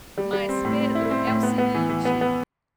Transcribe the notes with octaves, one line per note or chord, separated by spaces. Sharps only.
G3
G3
C4
A2
C4
E4
C4
A2
B3
B3
E3
E3
B3
B3